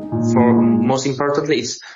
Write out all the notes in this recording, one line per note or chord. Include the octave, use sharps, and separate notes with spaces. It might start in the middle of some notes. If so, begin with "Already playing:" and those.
Already playing: G#3 D#4
A#2
A#2
G#3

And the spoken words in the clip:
for most importantly, it's